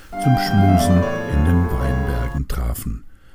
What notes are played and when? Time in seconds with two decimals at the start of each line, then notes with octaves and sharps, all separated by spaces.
0.12 G2 F5
0.24 G5
0.29 G2
0.35 G5
0.46 E2 G5
0.57 F5
0.63 E2
0.68 E5
0.79 A2 D5
0.90 D5
0.96 A2
1.02 C#5
1.14 F3
1.30 F3
1.47 A2
1.64 A2
1.81 C#2 C#5
1.97 C#3
2.14 F3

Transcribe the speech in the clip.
zum Schmusen in den Weinbergen trafen.